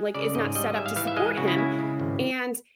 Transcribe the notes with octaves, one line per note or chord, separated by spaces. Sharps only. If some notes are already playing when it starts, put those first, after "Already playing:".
Already playing: G#3
C#3 D5
D5
G#2 D#5
G3 D#5
G#2 E5
F5
E3 F5
E5
G#3 D#5
C#3 F#4
E4
G#3
C#3
G#1